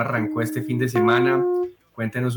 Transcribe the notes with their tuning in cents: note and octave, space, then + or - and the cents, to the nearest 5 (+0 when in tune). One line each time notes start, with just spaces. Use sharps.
D#4 -10
F4 +40